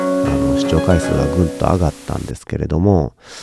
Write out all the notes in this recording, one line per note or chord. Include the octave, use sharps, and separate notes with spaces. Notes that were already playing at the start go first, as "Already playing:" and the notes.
Already playing: F#3 C#4 E5 F#5
C#3 F#3 C#4
C#3 F#3 C#4
G#5
F#5
B2 F#3 C#4 G#5